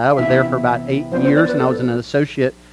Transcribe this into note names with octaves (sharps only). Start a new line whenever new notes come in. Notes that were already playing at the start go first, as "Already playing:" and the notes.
F5
C3 E3 B3 E4 E5
F3 B3 D4 C5
C5
D5
B4
A4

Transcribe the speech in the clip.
I was there for about eight years, and I was in an associate